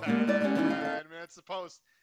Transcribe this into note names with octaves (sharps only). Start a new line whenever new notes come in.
G3 G#3 A#3 B3 D4
G#3 E4 D5
G3 G#3 B3 C#4 G4
E3 G3 B3 C#4 D#4 E4
C4 F5
A4 F5